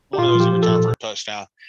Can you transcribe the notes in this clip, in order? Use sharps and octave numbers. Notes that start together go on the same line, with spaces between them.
G4
A#2 F4
F3
G4
F3
A4
A#2